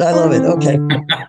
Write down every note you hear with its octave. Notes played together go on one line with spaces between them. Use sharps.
D#4
E3
C4
E3
D3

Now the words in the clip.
I love it. Okay.